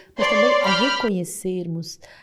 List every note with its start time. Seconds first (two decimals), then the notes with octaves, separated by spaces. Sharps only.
0.19 C#5 D5 C6
0.64 B5 D6 F6 G6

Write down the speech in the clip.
mas também a reconhecermos